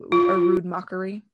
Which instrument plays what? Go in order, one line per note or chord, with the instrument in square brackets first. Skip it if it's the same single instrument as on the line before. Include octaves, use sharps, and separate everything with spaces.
[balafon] F4